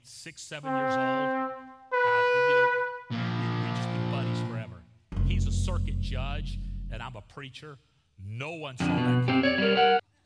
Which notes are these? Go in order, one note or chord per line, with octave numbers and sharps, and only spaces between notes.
C4
B4
A#2 F3
F1 F#2
F2 D3
B2
C4 G4
C#5 D5
G3 A#4
A#4 F#5